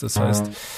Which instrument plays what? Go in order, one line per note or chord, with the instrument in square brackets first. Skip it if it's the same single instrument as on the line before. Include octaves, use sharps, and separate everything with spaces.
[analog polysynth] G#2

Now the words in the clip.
Das heißt,